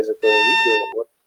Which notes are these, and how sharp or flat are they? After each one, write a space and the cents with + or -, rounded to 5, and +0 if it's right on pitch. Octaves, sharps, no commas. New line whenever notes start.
A5 +45